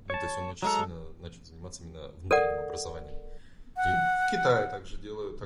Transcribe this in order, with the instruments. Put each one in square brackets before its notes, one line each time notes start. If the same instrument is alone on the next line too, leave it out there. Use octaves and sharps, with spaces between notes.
[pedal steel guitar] C#5 A5
[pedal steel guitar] F#3 G#3 A4 [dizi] A#5
[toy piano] A4 A#4 D5 F#5
[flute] F#5